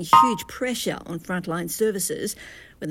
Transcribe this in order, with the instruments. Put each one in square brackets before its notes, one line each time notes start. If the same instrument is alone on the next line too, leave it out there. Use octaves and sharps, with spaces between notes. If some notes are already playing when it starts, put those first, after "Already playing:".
[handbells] A#5 C6 D#6